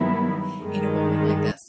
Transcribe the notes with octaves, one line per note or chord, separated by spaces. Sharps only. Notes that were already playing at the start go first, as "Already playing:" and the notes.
Already playing: G2 D#3 F#3 B3 E4
G2 D#3 G#3